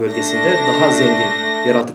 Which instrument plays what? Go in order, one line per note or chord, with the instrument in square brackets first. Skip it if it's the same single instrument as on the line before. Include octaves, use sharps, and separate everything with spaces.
[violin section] A3 D4 A#6